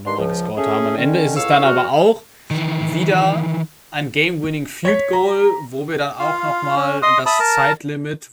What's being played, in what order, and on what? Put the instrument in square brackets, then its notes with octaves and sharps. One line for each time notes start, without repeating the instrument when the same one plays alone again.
[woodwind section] G2 D#3 D4 C6
C#2 F3
A3 C#4 G#4
D3 D#3 C#4
C#2 A2 C#5 F5 C#6 E6
E2 F#4 F6
[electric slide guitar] D#3 E3
[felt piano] C#5 B6
A#5
[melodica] F4 F5
C#4
D#5 C6 D#6
E5 A5 B5 D#6
A#4 A5